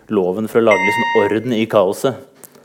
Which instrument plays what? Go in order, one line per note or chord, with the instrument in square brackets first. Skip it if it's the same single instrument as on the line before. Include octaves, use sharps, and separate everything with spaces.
[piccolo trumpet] A#5 [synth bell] C7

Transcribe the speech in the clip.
loven for å lage liksom orden i kaoset.